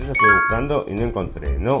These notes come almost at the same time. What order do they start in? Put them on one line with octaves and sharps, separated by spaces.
C#7 C#6 G#6 F6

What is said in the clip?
Eso estuve buscando y no encontré, ¿no?